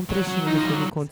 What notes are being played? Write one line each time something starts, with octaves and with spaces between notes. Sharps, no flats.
F#3
F#3
E3 D#4
F3
G3
F#3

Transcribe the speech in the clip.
um trechinho do filme enquanto